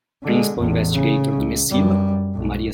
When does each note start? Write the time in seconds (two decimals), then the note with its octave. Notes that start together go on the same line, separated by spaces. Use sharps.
0.23 D3 G#3
0.57 A1 E2
0.93 C#3
1.35 C#2
1.68 F#2 G3
2.34 B1